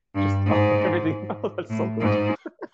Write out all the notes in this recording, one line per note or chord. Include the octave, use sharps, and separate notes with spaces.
G2
G#2
A2
G#2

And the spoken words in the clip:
just oh, everything. Oh, that's so good.